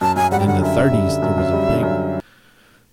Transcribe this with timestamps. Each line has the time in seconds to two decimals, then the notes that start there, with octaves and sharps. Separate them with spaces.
0.01 F#2 A5
0.16 F#2 G#5
0.32 G3 F#5
0.39 G5
0.46 D3 F#5
0.62 F#2 E5
0.77 F#2
0.92 G3
1.07 D3
1.22 F#2
1.38 F#2
1.53 G3
1.68 D3
1.83 F#2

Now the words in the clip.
and in the 30s there was a big